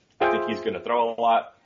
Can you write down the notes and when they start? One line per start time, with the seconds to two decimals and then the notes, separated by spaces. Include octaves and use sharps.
0.21 F4 G#4 C5 E5 G5